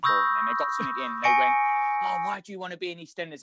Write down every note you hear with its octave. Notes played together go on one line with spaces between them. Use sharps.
B5 C#6 D#6 E6 G6 A#6
G#5 C#6 A#6 C#7 D7